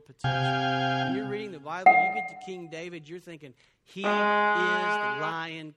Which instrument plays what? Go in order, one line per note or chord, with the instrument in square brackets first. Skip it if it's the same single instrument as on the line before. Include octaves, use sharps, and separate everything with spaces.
[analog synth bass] C3 [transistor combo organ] F5 G5 G#5
[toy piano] F#5
[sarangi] G#3